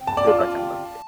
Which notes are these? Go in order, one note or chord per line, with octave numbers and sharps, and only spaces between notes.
A5
D5
F4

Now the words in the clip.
風花ちゃんだって